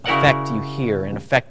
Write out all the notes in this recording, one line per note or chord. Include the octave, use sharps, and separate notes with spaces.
C#3 E4 F#4 A#4 D5 F#5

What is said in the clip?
affect you here and affect